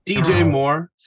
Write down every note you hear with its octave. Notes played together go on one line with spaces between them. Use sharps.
C3
E3
D#3
G2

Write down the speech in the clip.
DJ Moore